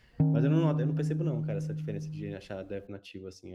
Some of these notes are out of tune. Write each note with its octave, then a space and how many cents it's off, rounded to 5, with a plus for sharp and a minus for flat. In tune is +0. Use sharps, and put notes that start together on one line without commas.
D#3 -10 C#4 -20